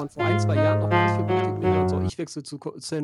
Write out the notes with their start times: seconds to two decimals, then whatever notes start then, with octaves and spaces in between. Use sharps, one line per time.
0.18 G#2 F4
0.56 D#4
0.91 F3
1.28 F#3
1.63 F#2 F#3